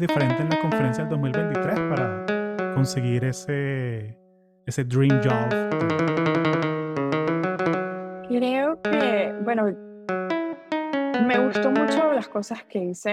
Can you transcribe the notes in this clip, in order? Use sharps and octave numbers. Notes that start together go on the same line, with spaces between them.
D#4
D#4
E4
D#4
A3
G#3
F#3
E3
F#3
G#3
F#3
G#3
A3
G#3
D#3
E3
D#3
E3
D#3
E3
D#3
E3
D#3
E3
D#3
C#3
D#3
E3
F#3
F#3
E3
F#3
G#3
A3
G#3
F#3
E4
D#4
C#4
B3
G#3
G#3
A3
C#4
D#4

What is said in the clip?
diferente en la conferencia del 2023 para conseguir ese, ese dream job tuyo? Creo que, bueno, me gustó mucho las cosas que hice